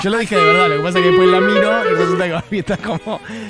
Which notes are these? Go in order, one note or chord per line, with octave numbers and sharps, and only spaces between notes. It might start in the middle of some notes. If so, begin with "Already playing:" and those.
G#4
F#4
F#4
G#4
B4
C#5
B4
A4
F#4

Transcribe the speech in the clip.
Yo lo dije de verdad. Lo que pasa es que después la miro y resulta que Barbie está como